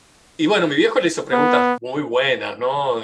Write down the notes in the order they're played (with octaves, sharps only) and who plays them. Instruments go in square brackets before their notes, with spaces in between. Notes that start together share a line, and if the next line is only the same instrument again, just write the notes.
[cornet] B3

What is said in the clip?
y bueno, mi viejo le hizo preguntas muy buenas, ¿no?